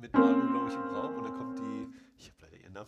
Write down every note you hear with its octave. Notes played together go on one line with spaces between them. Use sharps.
A#3 C4 C#4